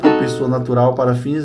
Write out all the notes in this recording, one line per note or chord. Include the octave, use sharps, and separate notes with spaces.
C4 D4 D#4 F#4 A4